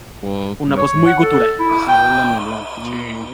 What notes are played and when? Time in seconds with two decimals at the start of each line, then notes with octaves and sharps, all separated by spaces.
0.77 C#5
1.06 F#5
1.22 A4
1.59 E4
1.88 G5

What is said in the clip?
Oh, una loco. voz muy gutural. La-